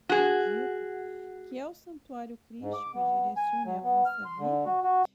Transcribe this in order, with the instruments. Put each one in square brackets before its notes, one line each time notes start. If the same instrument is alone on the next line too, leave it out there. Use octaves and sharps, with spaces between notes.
[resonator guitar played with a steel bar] F#4 G#4
[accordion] G#2
D6
B3
G#5
F#3
B3
F6
C6
D3
F#4
F#4